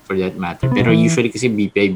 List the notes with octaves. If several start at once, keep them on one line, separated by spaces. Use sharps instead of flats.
C3
B3
B2
E3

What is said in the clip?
for that matter. Pero usually kasi BPI,